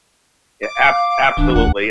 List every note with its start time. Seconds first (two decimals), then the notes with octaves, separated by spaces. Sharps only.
0.63 D6
0.75 F5
1.37 D1 E3 D4
1.56 D2 F#5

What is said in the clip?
Yeah, ab- absolutely.